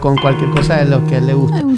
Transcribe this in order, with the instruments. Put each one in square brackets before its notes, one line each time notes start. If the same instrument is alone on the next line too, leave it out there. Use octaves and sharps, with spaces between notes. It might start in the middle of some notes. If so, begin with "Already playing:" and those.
[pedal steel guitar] D#3 F4 F#4 C6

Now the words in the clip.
con cualquier cosa de lo que a él le gusta.